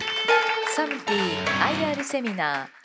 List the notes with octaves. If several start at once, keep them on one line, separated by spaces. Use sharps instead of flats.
A4
A#4 G#5 A5
F#2 A4 A#5
G2 C3 C#5 E5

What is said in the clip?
サムティ IR セミナー